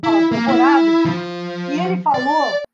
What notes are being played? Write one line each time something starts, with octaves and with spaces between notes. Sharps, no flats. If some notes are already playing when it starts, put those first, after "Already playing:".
E4
A#3
E4
F3
D5